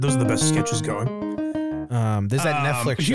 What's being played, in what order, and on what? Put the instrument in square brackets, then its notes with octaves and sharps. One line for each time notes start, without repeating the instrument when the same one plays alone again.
[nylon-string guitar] C4
D#4
D#3
A#3
D#3
A#3
G#3
D#4
D#4
D#4
D2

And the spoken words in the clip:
Those are the best sketches going. Um, there's that Um, Netflix show.